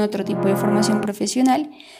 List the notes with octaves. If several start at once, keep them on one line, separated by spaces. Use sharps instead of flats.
C3 F3 G3 G#3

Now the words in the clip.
otro tipo de formación profesional